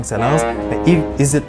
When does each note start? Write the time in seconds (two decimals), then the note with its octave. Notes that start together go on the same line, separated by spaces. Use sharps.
0.15 A#2
0.54 G#2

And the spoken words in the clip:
Excellence, n'hésite